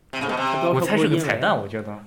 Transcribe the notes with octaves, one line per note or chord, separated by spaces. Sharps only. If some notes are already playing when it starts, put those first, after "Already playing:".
C3
C#3
B2
C3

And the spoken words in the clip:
这啊他飙我猜车不因为是个彩蛋，我觉得。